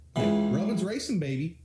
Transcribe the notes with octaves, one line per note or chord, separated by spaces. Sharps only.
C#2 C#3 E3